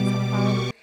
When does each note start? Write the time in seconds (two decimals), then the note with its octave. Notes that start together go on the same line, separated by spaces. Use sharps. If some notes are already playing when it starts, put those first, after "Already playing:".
Already playing: B2 G3 D6
0.33 C#6